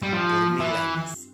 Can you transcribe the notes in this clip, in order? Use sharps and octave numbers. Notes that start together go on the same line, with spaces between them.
G3
F3
E3